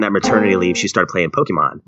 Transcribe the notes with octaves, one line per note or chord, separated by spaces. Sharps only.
G#3 A#3 C4 G5